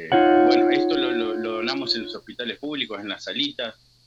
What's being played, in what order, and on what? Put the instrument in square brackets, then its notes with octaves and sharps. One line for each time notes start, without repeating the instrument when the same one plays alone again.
[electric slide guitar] D#4 F4 C#5 F#5